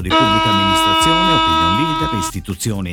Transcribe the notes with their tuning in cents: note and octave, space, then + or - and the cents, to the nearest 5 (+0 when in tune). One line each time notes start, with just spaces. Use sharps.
E4 -40